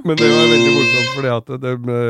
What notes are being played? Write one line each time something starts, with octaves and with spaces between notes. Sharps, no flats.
A#2 C5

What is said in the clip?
Men det var veldig morsomt, fordi at det,